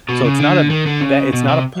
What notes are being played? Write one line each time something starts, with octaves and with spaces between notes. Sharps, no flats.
B2
C#3
D3
D#3
D3
C#3
B2
C3